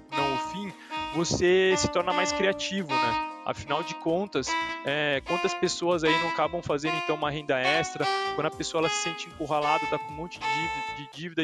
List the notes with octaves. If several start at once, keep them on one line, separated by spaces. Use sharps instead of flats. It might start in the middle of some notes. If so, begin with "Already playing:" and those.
D#4
D#4
D4
D4
D#4
D#4
E4
F4
E4
F4
F#4
G4
G#4
A4
A4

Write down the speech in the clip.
não o fim, você se torna mais criativo, né? Afinal de contas, é, quantas pessoas aí não acabam fazendo então uma renda extra? Quando a pessoa ela se sente encurralada, tá com um monte de dívida, de dívida